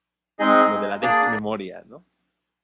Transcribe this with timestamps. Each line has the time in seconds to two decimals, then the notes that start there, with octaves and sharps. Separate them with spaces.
0.39 G#3 C4 D#4 G#4 D#5
1.01 A#3 D4 G#4 D5